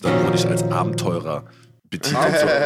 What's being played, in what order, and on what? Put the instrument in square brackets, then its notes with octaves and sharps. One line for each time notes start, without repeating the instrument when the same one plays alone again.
[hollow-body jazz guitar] A#2 D#3 F3 C#4 F#4